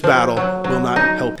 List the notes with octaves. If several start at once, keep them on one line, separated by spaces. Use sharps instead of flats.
F3
F#3
F#3
D#4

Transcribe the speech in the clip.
battle will not help